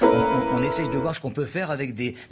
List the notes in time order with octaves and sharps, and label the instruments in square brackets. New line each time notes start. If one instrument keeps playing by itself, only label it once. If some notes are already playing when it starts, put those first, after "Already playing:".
[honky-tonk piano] A3 A#3 C#4 E4 A#4 B4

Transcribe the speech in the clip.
On, essaye de voir ce qu'on peut faire avec des,